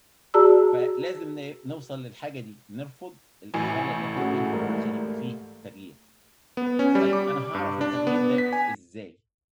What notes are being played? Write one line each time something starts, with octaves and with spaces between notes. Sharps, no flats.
F#4 G#4 D5 A5 A#5 E6
A1 A2 G#5
A3 C#4 F#4 G#4
G#2 G3 A#3
B3
C#4
G3
D6
G2
D4
B3
B6
G#5